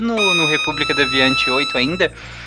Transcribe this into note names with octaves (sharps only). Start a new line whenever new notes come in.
D#6
E6